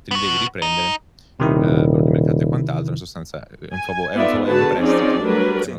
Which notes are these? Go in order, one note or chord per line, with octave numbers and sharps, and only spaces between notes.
B3 F#4
D#4
D#1 C3 D#3 E4
G#5
A3 B3 D#4 F4 D5 E5
D3 F#4 G#4 B4 A5
F3 C4 C#4 D#4 G#4 D5
F#3 G3 A3 D4 A#4 B4